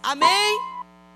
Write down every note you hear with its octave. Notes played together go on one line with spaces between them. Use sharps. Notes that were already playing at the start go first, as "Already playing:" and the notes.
B5 C6